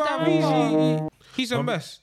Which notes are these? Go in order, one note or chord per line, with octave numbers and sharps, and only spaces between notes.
D#3
D#3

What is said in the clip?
I he's, remember. he- he- he's a um, mess.